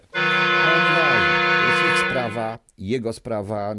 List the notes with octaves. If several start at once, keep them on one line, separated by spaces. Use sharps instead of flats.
D#3 F#3 F4 B4 F5